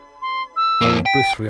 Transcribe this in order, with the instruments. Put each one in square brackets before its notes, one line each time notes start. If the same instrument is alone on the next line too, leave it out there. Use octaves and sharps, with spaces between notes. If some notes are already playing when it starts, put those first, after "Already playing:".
[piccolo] C6
E6
[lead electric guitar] F2 A#3
[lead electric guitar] G5 [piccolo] B6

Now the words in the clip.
I was blissfully